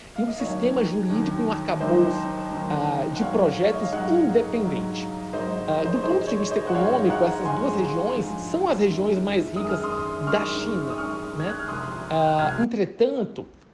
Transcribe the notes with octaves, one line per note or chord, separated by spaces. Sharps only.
F5
D#5
D#2 D#3 F#3 C#5
D#2 D#3 F#3
D#2 D#3 F#3 C5 D#5
D#2 D#3 F#3
F#5
G#2 F#3 C#5 F5
C#5
D#5
F5
G#2 F#3 D#5 F#5
G#2 F#3
G#2 F#3 C5 D#5
C5
C#5
G#2 F3 G#3 C5 D#5
C#5
C5 D#5
F#5
G#2 F3 G#3 C#5 F5
F#5 A#5
G#2 F3 G#3 G#5 C6
G#2 F3 G#3
F#2 D#3 G#3
F#2 D#3 G#3 D#6
F6
C6 D#6
F#2 D#3 G#3 C#6 F6
D#6
F#2 D#3 G#3 C#6 F6
G#6
F#6
F6
C2 C3 F3 C6 D#6
F#6
C2 C3 F3 F6 G#6